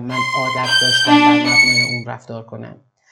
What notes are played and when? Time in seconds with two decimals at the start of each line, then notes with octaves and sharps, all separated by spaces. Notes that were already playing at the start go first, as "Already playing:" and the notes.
0.12 C6
0.66 G6
1.08 D4
1.46 C#7